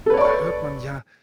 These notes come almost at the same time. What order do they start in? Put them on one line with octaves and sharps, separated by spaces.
A4 B4 C#5 D5 C#6